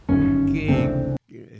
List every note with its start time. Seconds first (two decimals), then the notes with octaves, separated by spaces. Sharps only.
0.09 G1 F#2 D#3 C#4
0.68 C#2 C3 E3 A3 C4 D4